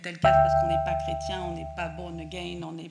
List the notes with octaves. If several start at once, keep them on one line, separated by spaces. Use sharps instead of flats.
D2 E5 G5